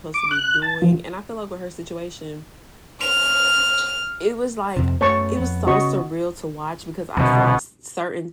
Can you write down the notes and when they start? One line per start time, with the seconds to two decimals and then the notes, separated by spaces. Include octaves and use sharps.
0.14 D6
0.31 F#6
0.62 A5
0.82 F3
3.01 F6 F7
4.77 F2 C3
5.01 F#2 A3 B3 C#5 A5 C#6
5.37 F2 B3
5.67 C#3 B3 F#4 D#5 C#6
7.17 C2 B2 D3